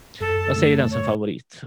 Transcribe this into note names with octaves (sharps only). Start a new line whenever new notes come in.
F#2 A4
D3 A3
C#5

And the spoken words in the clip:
jag säger den som favorit.